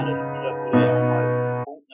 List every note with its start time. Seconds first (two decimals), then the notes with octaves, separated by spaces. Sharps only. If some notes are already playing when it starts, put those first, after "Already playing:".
Already playing: C#3 B3 D#4
0.73 B2 B3 D#4